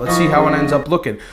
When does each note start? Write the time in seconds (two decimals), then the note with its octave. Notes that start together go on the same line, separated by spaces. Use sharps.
0.06 D#3 F3 E4 F4 D#5 C#6
0.35 D3 C#4 G#4 D#5